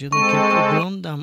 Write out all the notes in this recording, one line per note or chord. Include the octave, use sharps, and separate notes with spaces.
G#3 C4 A4 C#6